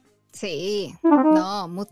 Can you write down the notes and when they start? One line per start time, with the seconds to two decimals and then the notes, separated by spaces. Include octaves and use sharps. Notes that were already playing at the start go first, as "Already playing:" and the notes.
1.05 E4
1.11 D4
1.17 C4
1.23 D#4